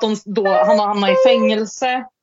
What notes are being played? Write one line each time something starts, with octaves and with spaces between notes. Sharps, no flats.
D5
D#5
C5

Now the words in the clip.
de då, han har hamnat i fängelse